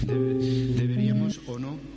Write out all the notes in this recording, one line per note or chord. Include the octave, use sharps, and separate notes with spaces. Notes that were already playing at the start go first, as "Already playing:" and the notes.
Already playing: B2
G#4
C4 G4
B2
B2
G#3